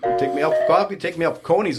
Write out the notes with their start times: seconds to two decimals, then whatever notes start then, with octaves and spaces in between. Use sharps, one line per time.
0.03 F#4 A#4 D5 F5
0.52 D#5
0.61 E5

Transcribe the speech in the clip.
Take me out for coffee, take me out for Coney's.